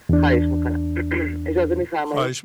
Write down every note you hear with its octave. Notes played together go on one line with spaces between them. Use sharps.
E2 D4